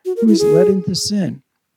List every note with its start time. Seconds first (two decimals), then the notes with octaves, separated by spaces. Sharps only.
0.06 F#4
0.17 A#4
0.28 E4
0.39 G#4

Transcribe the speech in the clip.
Who is led into sin